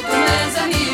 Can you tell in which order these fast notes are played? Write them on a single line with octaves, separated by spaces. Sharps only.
F5 A4 G5 C6